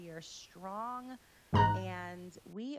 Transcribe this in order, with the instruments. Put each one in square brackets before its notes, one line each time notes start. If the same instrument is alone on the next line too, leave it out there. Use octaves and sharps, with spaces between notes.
[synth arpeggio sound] A1 G#2 A#5 F#6